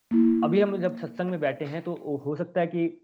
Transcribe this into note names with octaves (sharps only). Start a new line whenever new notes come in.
A#3 E4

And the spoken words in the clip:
अभी हम जब सत्संग में बैठे हैं तो हो सकता है कि